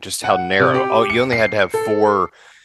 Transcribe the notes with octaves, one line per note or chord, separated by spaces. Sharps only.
F#5
C3
G4
C#7
C7
A4